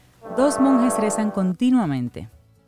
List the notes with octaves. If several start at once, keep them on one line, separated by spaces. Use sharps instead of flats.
C#2 G2 A3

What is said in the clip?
Dos monjes rezan continuamente.